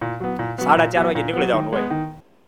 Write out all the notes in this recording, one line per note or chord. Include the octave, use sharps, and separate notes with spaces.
A#2
F#3 B3
A#2
F#3 B3
A#2
F#3 B3
A#2
F#3 B3
D#3
G#3 B3
D#3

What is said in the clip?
સાડા ચાર વાગે નીકળી જવાનું હોય.